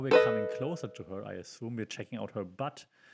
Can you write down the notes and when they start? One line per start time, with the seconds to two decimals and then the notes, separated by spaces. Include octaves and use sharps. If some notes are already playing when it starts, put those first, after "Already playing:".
0.11 A4 B4 D#5